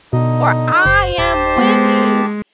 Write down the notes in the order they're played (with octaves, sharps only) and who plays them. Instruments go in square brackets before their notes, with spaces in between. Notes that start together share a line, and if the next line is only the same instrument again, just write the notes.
[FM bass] B2 [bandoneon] D3 D#4 D#5
[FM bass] F#1 [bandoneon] C5 C6
[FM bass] D1 [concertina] G4 A5
[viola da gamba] G#3 [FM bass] B3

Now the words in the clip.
for I am with you,